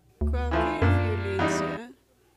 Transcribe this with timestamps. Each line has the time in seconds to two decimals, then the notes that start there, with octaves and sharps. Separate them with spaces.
0.21 D2
0.51 E3 F3 A3
0.82 F#2 A#2 D4
1.39 E2 G3 D#4